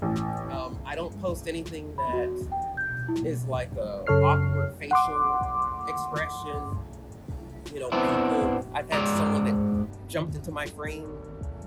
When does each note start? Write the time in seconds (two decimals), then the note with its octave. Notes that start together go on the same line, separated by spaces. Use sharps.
0.02 A1
1.98 B5
2.13 F#4
2.52 G5
2.77 G6
3.08 E4
4.07 F#2 C#3 A4 C#5 F6 C7
4.91 F#5 C6 D6
7.92 B3 C4 D4 E4
8.92 G#2 G#3 D5 A#5